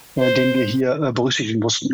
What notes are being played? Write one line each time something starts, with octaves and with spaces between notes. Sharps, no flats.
C5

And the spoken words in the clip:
den wir hier äh, berücksichtigen mussten.